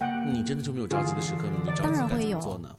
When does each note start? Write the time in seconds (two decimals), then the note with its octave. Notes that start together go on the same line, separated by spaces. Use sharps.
0.01 A#3 F#5 G5
0.91 D3 E3 F4 G#4
1.68 D5